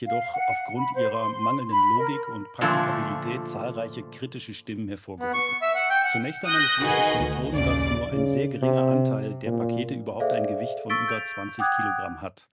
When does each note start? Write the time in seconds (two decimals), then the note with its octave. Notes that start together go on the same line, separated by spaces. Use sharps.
0.05 F5
0.33 F#5
0.78 B5
0.95 C5
1.13 C6
1.70 B5
1.98 A#4
2.61 A#2 D3 F3 A3
5.20 B3
5.34 C#6
5.48 C#6
5.62 E5
5.75 F#5
5.90 G5
6.05 F#5
6.46 D#6 F#6 G6 A#6
6.82 D#3 F#4 G#4 B4 D#5
7.19 D2
7.54 A#1 D#2 C#3 D5
8.12 C#3
8.62 C3
9.46 A#2
10.20 G#4 A4 C5 D5 E5 F5
10.89 C#6 E6 A6 B6 D7 G7
11.08 G6 D7 F7
11.59 F#5 G5 D6 D#6 F#6 G#6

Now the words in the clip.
jedoch aufgrund ihrer mangelnden Logik und Praktikabilität zahlreiche kritische Stimmen hervorgerufen. Zunächst einmal ist wichtig zu betonen, dass nur ein sehr geringer Anteil der Pakete überhaupt ein Gewicht von über 20 Kilogramm hat.